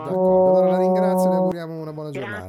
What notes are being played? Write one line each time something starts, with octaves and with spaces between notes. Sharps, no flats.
F#3